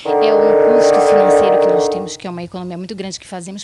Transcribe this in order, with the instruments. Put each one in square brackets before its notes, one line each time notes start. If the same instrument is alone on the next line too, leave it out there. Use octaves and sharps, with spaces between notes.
[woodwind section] D3 D#3